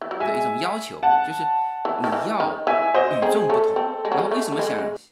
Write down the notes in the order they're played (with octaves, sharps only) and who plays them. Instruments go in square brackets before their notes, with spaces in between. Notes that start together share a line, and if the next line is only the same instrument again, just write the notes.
[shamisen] E3
F#3
[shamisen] G#3 [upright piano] E5 G#5
[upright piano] F#5 A5
[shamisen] E3
D#3
E3
D#3
[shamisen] E3 [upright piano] E5 G#5
[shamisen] F#3 [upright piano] C5 D#5
[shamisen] C4 D#4 [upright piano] G#4
[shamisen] A3 C#4 [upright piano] A4
[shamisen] C4
G#3
F#3
G#3
A3
A3
G#3
G#3